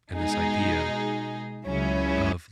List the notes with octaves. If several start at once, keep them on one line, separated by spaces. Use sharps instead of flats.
B2 G#3 D#4 G#4
C#2 C#3 F#3 C#4 E4